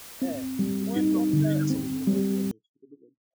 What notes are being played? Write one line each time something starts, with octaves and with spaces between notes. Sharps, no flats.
C4
G3
D#4
D3
C4
G3